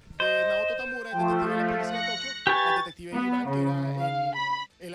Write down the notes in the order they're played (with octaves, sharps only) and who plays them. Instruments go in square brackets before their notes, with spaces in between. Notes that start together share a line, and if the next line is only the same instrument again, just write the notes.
[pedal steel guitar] C5 [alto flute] D#5
[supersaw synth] F3 A3 [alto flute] G5
[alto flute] F5
[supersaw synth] F#6 A#6 C#7
[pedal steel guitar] G4 B4 G#5 [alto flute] C#6 [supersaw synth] A6
[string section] B3
C#3
F5
B5